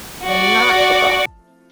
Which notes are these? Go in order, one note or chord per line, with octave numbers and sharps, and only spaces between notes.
F#4 D5